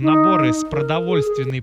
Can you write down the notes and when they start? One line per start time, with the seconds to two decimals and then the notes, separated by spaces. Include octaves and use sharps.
0.02 D#4
0.72 A#4
1.08 G#4
1.25 G#4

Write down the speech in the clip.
наборы с продовольственной